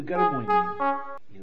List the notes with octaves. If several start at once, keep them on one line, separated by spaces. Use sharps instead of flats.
G#4
G#4
C#4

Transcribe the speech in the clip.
к гармонии. Если